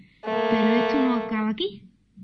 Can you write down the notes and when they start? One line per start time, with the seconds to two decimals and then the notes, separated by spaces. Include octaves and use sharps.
0.25 A3 A#3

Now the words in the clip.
Pero esto no acaba aquí.